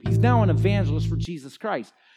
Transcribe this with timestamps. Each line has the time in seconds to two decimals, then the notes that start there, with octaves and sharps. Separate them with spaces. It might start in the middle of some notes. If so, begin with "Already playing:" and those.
0.06 A1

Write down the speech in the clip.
He's now an evangelist for Jesus Christ.